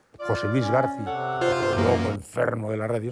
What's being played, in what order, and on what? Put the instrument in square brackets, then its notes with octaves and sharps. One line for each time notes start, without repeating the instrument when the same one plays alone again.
[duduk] F4 [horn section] D5
[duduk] C#4
[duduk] C3 [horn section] A4 C#5 F#5
[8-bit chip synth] F4 C5
[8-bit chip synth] F#2 A#3 [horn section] E3